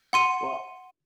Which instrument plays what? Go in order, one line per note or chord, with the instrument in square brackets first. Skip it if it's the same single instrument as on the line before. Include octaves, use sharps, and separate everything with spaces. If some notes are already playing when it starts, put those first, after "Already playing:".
[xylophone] F#5 C6 D#7